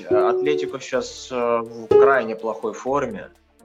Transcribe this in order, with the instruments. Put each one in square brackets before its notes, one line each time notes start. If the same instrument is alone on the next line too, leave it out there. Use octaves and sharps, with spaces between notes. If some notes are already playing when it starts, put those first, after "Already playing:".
[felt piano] F#4
G#4